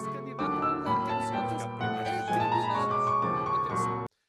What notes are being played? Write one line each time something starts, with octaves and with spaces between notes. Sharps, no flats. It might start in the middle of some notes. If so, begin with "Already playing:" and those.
Already playing: C#3 F#3 A3 C#6
D#2 D3 F#3 D6
E6
A2 F#3 A#3 C#4 B5
A5
A#2 G3 B3 G5
A2 F3 A3 F#5
G5
A#2 F3 G#3 G#5
A5
A#5
B5
B2 G#3 C#4 C#6
D6
C#6
D#2 C#3 F3 D6
C#6
C2 A#2 F#3 C#6